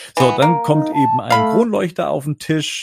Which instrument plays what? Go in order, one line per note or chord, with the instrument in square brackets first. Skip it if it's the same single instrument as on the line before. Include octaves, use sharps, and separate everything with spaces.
[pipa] E3 B3
A#3
[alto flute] D#4
A5
[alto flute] A3 [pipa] F5 B5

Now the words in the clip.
So, dann kommt eben ein Kronleuchter auf den Tisch.